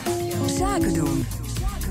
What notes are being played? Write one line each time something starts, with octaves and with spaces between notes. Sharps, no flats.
F4
C#4
E3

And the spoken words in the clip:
Zaken doen.